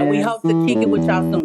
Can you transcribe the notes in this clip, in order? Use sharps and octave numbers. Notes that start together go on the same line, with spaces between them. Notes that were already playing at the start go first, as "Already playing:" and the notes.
Already playing: D3
E3
B2
A2
G2
E2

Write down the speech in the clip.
And we hope to kick it with y'all soon.